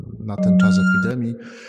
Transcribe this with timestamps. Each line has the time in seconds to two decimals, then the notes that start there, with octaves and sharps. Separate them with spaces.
0.38 F#3
0.61 F6